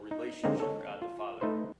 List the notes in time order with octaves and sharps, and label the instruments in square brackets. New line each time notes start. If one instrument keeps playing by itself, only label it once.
[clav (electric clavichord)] D#4
D3 G#3 A#3 C4 C#4 D#4
A4 C#5
F4
A3 D#4 B4 C5